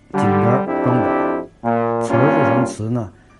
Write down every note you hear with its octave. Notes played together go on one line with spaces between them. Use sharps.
D3 G3
F2 C4 D4 E4 G4
A#2
G2 A#3 C#4 F4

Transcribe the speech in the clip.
锦边装裱，词儿是什么词呢？